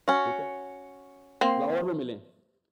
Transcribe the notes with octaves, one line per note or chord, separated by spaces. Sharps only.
C#4 F#4
A#3 C4